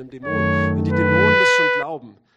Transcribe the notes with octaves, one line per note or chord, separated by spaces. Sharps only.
F#2 D#3 A3 C#5
B4